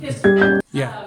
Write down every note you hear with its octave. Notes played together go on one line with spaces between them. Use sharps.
G3 G#6
G6